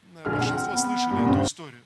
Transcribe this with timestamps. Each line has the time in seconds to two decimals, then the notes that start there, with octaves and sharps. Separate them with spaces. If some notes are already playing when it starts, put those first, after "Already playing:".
0.25 A#1 D3 G#4 F6
0.41 C4 F#5
0.75 B3
1.10 G2 A#2
1.26 G2 C#3 C4